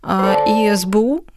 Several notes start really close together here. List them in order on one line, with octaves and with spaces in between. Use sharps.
C5 A4 D5 A5